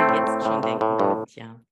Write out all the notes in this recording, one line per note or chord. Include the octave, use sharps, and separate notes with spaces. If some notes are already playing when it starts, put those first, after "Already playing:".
Already playing: A3 C4
A2
A2
A2
A2
A2
G2